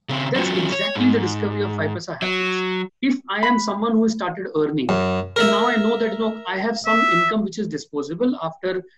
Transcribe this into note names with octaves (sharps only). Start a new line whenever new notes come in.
C#3 C4
F#3 C4 C#4 F4 F#4
C#5
G#2
F#3
B5
F#2
A#4 E5
E5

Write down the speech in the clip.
That's exactly the discovery of 5paisa happens. If I am someone who started earning, and now i know that you know i have some income which is disposable after